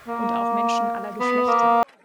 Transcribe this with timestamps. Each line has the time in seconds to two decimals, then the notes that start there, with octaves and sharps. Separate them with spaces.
0.08 A#3
1.20 B3
1.48 A#3